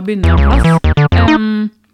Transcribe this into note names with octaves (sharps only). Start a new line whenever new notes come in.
E2
C#2
A#1
E3
D#2
D3
F2
D#4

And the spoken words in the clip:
å begynne en plass. Um,